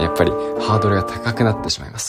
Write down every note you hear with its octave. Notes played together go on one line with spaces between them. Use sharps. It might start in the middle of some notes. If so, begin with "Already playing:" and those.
Already playing: A2 G3 D4 A4
A#2 F3 A#3
C#3 G3 C#4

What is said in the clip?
やっぱりハードルが高くなってしまいます。